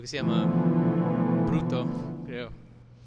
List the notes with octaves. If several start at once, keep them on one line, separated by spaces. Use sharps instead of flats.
B2 D3 E3 F3 A3 B3